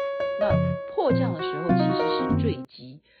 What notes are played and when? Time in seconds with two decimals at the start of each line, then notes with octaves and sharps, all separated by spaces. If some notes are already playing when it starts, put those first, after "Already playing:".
Already playing: C#5
0.20 C#5
0.41 D#5
0.50 F#2 C#3 F3 C#5
1.10 A#2 F3 C4 C5
1.39 F#4
1.69 C3 F#3 C4 F4
1.79 D#4
1.89 F#4
1.99 A#4
2.09 F#4
2.19 C4
2.29 F#2 D#3 A#3 C#4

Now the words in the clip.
那迫降的时候其实是坠机，